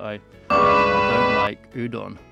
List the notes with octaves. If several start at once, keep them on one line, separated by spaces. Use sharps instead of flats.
C#2 G2 C#3 B4 D5 C#6 D6